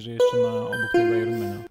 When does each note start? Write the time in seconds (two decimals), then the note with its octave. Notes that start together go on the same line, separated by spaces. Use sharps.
0.20 B4
0.73 G6
0.94 F4